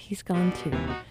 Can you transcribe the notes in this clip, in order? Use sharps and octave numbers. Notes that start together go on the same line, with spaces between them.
B2 G3
D#1 D#2 C3 E3
D#4 F#4